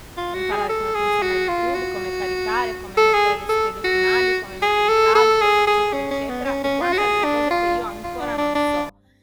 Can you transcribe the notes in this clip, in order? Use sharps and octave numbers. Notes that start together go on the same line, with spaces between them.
F4
F#4
G#4
A4
G#4
F#4
F4
F#4
A4
G#4
A4
F#4
G#4
A4
A4
G#4
G#4
C#4
C#4
B3
C#4
C#4
F4
F#4
G#4
D4
F4
F4
D4
D4
D4